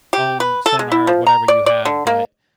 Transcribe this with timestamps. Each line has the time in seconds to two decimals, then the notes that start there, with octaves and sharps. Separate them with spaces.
0.13 G4
0.40 B4
0.66 A4
0.79 G#3
0.92 E4
1.07 F3
1.27 A#5
1.48 D5
1.66 D5
1.85 D3
2.07 A#3